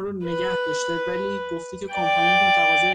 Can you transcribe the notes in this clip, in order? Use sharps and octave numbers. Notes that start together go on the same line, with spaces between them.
B4
D5 G5